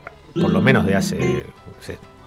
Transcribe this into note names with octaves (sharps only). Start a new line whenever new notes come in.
E3 F3 G3 A3
C3 F3 G3 F4 F#4 C7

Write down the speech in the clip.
por lo menos de hace,